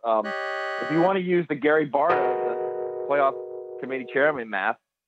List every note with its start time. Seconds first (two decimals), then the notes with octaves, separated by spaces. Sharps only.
0.24 G4 C#5 D#5 F#6
2.10 F#4 G#4 A#4 B4 D#5 F#5